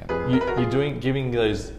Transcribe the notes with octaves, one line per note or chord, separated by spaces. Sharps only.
F1 F2 F3 G#4 B4
A#4
B4
F#4 A#4
F4 G#4